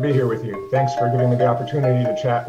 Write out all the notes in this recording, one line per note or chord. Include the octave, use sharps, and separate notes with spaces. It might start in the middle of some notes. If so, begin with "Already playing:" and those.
Already playing: D#5
A#4
D#4
G4
A#4 F5 G#5
D#4 D5 F5
G4 D#5
D#4 D5 F5
D#4
A#4 D#5 G5
D#4 D#5 G5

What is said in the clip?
be here with you. Thanks for giving me the opportunity to chat